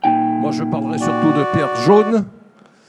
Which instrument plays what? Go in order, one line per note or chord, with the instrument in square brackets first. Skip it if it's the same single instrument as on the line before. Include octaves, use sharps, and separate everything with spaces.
[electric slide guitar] A#2 D#4 G5
[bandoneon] F#4 D5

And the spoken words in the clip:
Moi, je parlerai surtout de pierres jaunes.